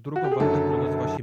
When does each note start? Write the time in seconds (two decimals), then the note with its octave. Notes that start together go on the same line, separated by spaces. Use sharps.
0.16 F#4
0.24 G4
0.32 G#4
0.40 F#1 F#2 D3 F#3 A4
0.70 A4